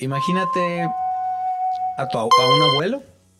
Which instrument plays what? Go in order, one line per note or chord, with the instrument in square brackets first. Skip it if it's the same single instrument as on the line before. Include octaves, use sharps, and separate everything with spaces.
[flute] C6
F#5
[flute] B4 [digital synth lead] C6